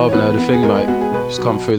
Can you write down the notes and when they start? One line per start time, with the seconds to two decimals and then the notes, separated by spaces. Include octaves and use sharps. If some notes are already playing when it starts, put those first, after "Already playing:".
Already playing: E3
0.08 C#5
0.12 B3 B4
0.38 B3
0.53 G#4
0.63 G#3 A#4
0.76 G#4
0.88 B3 F#4
1.01 G#4
1.13 B2 B4
1.38 F#3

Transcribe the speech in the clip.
I haven't heard a thing, mate. Just come through